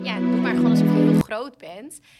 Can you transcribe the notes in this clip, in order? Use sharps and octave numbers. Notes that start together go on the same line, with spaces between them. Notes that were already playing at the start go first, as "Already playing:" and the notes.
Already playing: F#3 B3 E4
E3 G#3 B3 D4